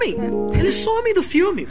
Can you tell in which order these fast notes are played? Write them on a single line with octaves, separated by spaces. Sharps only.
A#4 G#3 F4 D4 G#4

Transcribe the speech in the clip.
somem. É. Eles somem do filme.